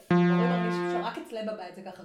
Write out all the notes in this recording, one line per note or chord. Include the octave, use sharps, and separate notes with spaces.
F3